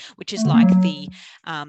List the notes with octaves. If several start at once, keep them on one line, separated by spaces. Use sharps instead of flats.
A3
D3
A#3
F#3